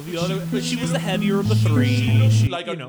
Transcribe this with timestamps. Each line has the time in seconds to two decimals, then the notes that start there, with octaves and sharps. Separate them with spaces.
0.21 E3
0.52 B3
0.83 E3
1.14 G#3
1.45 A2
1.76 B3
2.08 A2